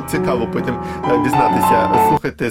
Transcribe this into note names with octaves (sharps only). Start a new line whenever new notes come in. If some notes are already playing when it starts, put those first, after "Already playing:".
Already playing: E2 C3
F#3
E2
D3 G5 B5
F#5 A5
F#2
A5 C6
A3 F#5 A5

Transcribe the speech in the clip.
цікаво потім дізнатися. Слухайте,